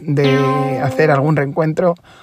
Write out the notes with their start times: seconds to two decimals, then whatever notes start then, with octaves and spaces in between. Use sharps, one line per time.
0.24 C4